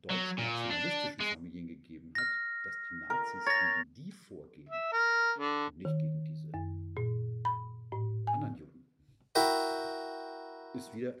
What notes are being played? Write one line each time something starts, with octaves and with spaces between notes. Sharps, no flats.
F#3
A#2
D4
G#3
F6 A#6
A#4
C#5 A6 A#6
E5
A#4
D3
D#3
F#2
A#2
B5
A2
G#5
E4 F#4 A#4 G5 B5